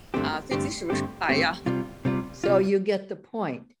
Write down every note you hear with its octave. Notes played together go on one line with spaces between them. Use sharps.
G2 D3 A3 C4 G4
G2 D3 A3 C4 G4
G2 D3 A3 C4 G4
G2 D3 A3 C4 G4
C3 G3 F4
C3 G3 F4
C3 G3 F4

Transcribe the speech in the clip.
啊，飞机什么时候来呀？So you get the point.